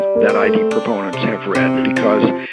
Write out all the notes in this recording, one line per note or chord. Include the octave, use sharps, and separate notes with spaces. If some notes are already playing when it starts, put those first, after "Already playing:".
Already playing: G3
A#3
C4
A3
D4
C3
C3 C4
F3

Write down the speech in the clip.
that ID proponents have read, because